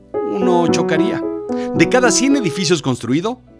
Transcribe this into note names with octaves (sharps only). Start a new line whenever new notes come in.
G#4
B3
F#3
E4
G#4
B3
F#3
E4
G#4